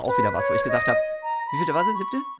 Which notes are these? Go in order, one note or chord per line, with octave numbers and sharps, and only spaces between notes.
B4
C#5
D#5
A#5
B5
B5
C#6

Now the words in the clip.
war auch wieder was, wo ich gesagt habe, wie viel war sie? Siebte?